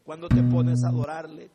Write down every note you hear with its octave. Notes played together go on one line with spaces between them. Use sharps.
B2